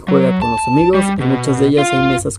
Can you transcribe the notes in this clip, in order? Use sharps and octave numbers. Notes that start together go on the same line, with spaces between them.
F#3
A5
G3
B2
F4